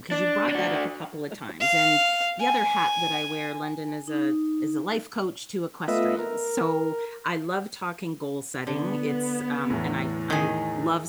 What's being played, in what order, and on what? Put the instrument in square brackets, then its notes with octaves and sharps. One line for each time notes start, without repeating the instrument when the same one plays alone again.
[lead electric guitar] D4
D4 F#4
[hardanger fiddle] F5
G#5
[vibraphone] D#4
[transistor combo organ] A3 B3 F4 B4 D#5 E5
A#4
[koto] D3 [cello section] B3
[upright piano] E2 A2
[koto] D#3 G#4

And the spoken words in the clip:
because you brought that up a couple of times and the other hat that i wear Lendon is a is a life coach to equestrians so i love talking goal setting it's um, and i i love